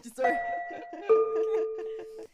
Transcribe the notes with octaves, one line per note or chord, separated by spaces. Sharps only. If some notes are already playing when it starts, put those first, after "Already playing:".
F5
A4